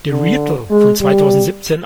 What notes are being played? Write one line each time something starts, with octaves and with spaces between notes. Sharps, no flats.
D3
G#3
G3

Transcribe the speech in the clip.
The Reatle von 2017.